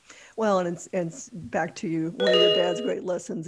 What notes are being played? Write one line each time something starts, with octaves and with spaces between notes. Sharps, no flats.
B4
D#5
G#4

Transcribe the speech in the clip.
Well, and it's, and it's back to you. One of your dad's great lessons.